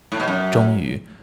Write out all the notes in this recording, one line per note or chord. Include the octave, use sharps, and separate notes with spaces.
A2
B2
F#2